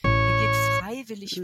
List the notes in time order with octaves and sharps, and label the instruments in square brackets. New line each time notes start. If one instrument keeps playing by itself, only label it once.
[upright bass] A1 [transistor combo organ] C#5